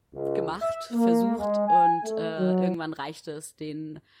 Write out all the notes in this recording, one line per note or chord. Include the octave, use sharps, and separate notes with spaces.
C#2
E5
A#3
G#3
G#5
A3
F#3